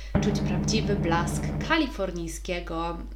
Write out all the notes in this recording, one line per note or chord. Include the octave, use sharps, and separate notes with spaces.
D#2 D3 G3 G#3